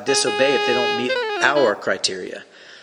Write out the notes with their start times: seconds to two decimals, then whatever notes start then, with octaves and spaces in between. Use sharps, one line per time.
0.08 G#4
0.27 G#4
1.09 C5
1.15 B4
1.23 A4
1.30 G#4
1.37 F4
1.56 E4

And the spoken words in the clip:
disobey if they don't meet our criteria.